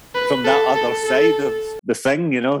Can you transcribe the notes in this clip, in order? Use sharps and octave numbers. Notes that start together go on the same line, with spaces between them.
B4
A4
A4
A4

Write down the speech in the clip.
from that other side of the thing, you know.